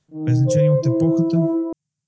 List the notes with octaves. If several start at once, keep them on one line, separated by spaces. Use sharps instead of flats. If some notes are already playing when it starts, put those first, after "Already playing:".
D#3
C5
E4
E4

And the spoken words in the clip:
без значение от епохата,